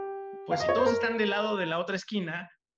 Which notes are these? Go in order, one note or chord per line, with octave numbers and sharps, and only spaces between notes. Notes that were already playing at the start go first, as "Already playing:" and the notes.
Already playing: G4
F5
D#5
C#5
C5
A#4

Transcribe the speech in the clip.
pues si todos están del lado de la otra esquina,